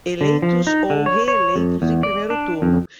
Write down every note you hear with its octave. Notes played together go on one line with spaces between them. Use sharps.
D3
F3
D#4
D3
C#5
C#5
F2
E2
D5
D4
F2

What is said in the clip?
eleitos ou reeleitos em primeiro turno.